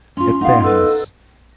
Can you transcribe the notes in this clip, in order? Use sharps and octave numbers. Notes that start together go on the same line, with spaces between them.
C#4 F4 C6
B3 D#4 D#5 F5
A4 B4